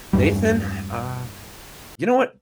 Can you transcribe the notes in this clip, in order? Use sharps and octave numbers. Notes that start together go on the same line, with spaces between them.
E2 G2 G3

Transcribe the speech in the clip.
Nathan, uh, you know what?